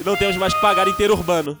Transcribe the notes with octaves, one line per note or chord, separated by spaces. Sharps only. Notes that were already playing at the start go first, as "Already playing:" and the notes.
F5
D#5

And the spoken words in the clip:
Não temos mais que pagar inteiro urbano.